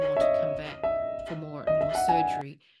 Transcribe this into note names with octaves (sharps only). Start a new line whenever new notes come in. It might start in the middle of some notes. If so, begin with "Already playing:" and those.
Already playing: C#5
E5
D#5
E5
D#5
E5
F#5
G#5